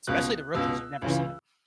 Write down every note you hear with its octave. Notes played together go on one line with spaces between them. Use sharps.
C#2 B2 F#6
C#2 B2 E6
C#2 C#3 E3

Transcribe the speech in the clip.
Especially the rookies. You've never seen them.